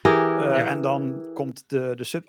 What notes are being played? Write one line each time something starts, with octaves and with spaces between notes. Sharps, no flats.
E3 G4 G#4 A#4